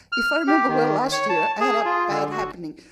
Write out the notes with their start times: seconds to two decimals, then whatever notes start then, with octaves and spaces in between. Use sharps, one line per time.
0.12 F6
0.47 G4
0.68 D#3
1.12 C#5
1.29 A5
1.61 G#4
1.85 F4
2.10 D3
2.31 F#4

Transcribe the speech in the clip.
If I remember well, last year I had a bad happening.